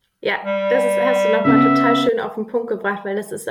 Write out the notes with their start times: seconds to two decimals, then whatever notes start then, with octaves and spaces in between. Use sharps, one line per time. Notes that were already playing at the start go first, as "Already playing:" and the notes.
0.45 G3
1.45 C#3 B3 E5